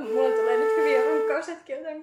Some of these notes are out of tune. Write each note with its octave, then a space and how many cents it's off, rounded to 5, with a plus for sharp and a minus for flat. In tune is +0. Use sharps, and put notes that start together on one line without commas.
A4 +10